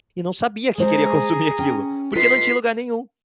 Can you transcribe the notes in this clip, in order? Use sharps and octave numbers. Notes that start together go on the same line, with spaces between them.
G#3 G#4 C5 D#5 A#5
C#4 G5
F4 B4 D#5 B6 C7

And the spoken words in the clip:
e não sabia que queria consumir aquilo, porque não tinha lugar nenhum.